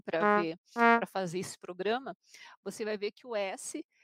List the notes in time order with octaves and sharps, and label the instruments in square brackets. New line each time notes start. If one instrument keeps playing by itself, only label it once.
[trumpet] G#3
A#3